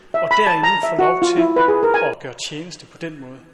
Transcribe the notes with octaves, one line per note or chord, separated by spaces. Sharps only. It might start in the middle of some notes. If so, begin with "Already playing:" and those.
E5
B5
A5
A#5
E5
F#4
F4
E4
B4
G#4
A#4
G#5